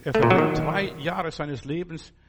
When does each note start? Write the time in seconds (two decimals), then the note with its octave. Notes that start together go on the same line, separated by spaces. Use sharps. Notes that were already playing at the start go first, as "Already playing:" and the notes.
0.15 A3
0.23 A#2
0.30 F#3
0.38 D#3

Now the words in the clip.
Er verbringt drei Jahre seines Lebens,